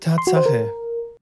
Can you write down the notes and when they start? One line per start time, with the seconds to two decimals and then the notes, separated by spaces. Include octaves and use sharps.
0.18 C6
0.27 F#4
0.36 C5
0.46 A#4